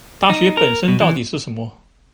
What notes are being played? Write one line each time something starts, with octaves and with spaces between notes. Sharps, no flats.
D#4
A#4
B2
E3